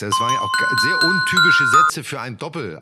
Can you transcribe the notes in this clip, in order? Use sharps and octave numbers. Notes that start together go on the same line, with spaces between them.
C6
C6
F#6
F#6
F#6
F6
D#6